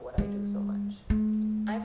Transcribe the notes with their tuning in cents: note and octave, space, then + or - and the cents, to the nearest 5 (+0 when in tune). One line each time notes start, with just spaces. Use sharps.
G#3 -40
A3 -45